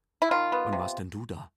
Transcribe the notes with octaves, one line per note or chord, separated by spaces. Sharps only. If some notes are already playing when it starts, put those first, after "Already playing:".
E4
D#3 F4
B3
C3